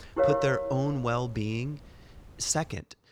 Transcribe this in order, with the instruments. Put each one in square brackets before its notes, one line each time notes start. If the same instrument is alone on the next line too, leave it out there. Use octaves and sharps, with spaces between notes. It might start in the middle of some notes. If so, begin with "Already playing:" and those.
[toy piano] E4 G4 A#4 C#5 F5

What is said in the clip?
put their own well-being second